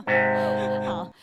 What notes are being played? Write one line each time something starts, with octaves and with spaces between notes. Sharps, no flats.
G#2 C3 C5